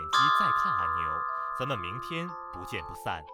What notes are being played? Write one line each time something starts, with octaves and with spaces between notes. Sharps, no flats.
C6 D6 D#6 F6 G#6 A6